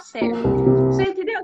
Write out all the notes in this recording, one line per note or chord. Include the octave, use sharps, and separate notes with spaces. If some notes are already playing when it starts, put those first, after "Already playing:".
A#3
C2
C3